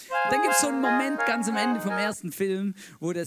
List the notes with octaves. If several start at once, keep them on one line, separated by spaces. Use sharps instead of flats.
C5 F5 G#5
G#4
C5 F5 G#5
A#3
F4 G#4 D#5 G#5
D#4
A#4 C#5 F5 G#5
C#4
G#4 C5 F#5
D#4
A#4 D#5 G#5